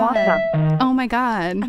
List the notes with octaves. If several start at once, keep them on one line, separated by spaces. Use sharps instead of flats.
E5
D#3